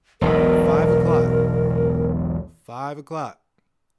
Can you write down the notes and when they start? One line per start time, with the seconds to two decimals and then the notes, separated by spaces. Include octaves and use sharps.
0.21 E1 B1 A2 A#4